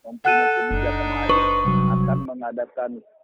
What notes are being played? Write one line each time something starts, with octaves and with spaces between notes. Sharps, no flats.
A4 F#5 F#6 D#7
F#1 D4 D#4
B4 C5 C#6
C2 F#3